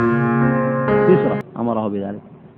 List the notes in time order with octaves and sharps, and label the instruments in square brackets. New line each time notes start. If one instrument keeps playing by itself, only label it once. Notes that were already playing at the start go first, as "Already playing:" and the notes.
Already playing: [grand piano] A#2
[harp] C#3
[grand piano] C4
G#3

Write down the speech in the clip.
كسرى أمره بذلك.